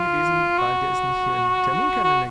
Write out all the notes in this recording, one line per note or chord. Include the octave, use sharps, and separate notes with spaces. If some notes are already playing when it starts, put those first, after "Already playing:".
Already playing: F4
F#4
F#4